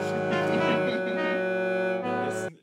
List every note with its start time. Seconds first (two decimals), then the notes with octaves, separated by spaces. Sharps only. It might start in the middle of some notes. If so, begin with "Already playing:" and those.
Already playing: G#2 D#3 F#3
0.31 F4
0.59 E4
0.87 A#2 F#3
1.16 D#4
2.02 A2 F#3 B3